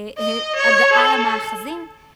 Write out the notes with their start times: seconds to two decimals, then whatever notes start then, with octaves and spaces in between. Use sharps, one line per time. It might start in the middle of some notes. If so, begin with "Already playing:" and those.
0.18 D#5
0.56 C#5
0.93 A4